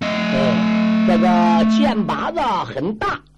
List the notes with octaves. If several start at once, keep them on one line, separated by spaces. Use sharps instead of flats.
A3 D#5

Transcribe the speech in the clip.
哎，这个箭靶子很大。